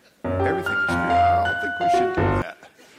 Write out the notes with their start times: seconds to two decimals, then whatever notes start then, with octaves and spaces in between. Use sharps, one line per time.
0.24 F#2
0.40 G4
0.66 F6
0.89 F2
1.10 F5
1.45 F#6
1.81 F5
1.94 F#4
2.17 G1